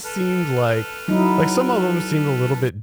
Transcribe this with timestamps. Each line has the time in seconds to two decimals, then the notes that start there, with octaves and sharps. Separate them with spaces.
0.04 A4 B4 F6
1.08 F#3 D#4 E4